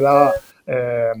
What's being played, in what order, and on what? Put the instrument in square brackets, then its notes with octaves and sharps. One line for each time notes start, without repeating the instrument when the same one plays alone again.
[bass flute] C#5